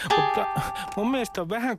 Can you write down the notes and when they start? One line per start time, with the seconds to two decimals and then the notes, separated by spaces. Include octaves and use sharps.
0.10 G4 G#4 G#5 A5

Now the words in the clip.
Mutta mun mielestä on vähän